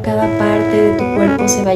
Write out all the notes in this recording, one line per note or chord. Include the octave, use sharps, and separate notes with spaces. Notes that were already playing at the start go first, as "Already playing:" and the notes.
E4
B3
E4
C#4
B3